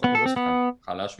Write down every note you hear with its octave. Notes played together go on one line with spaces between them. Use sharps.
B3
A4
C4
B3